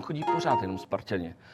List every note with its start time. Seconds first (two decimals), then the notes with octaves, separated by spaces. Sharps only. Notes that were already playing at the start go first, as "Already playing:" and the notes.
0.22 G#5
0.27 F4 G#4 A#5
0.50 A#5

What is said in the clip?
chodí pořád jenom Spartaně.